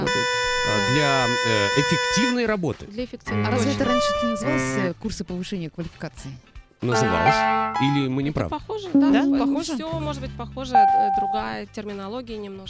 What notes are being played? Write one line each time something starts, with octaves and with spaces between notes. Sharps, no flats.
B4 A6
G#2
D5
C3
A3 G5 F6
G5 E6 C7 D7
G#5 B5
C#4
C#2
G5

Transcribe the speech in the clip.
работают, э, Да. для эффективной работы. для эффективных А разве точно. это раньше не называлось курсы повышения квалификации? Называлось. Или мы не Это правы? похоже, да. Да, похоже? Все может быть похоже, э, другая терминология немножко.